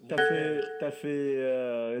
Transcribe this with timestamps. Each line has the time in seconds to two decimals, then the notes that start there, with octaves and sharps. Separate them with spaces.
0.18 A4 F#5 F#6 G#6 A#6 G7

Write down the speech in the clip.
t'as fait, t'as fait euh,